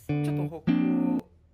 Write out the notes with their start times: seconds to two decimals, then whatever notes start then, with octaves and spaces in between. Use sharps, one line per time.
0.09 D3
0.67 F3 A#3 C4 D4